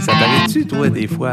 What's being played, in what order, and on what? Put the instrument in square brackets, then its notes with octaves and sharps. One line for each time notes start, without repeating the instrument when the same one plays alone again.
[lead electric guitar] D#3
F3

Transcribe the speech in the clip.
Ça t'arrive-tu, toi, des fois?